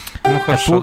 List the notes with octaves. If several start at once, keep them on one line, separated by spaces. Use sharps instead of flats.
G4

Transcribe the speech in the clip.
Ну хорошо.